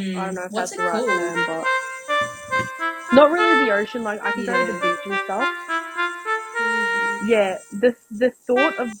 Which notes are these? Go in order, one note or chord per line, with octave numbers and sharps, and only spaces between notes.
A4
C5
A#4
C5
D5
C5
E4
F4
A4
A#4
C5
D5
G4
F4
E4
F4
A4
A#4
G4